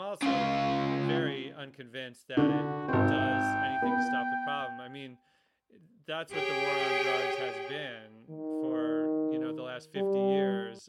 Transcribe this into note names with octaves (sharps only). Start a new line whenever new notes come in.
C#3 F4
D3 F#4
G#1 C4 G5
B3
G4 G#4 C#5 G5 G#5
D#3
G3